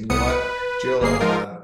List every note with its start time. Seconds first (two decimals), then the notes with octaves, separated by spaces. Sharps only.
0.10 C2 B3 D#6 C#7
0.30 B4
1.01 G1 A#3 G#4 C7
1.20 F3 G#3 D#4 F4 A#4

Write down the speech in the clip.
you know what, Jill? Uh,